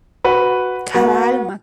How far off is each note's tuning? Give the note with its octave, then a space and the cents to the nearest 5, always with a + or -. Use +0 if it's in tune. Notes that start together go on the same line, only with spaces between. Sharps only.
F#4 +0 B4 +0
B3 -45 F#4 +0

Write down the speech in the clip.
Cada alma,